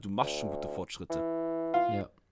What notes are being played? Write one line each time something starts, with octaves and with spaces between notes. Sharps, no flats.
D2
E3
F4